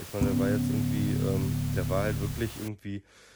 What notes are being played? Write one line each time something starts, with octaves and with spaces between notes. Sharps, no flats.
D1 B3 C#4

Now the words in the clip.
Ich meine, der war jetzt irgendwie, ähm, der war halt wirklich irgendwie,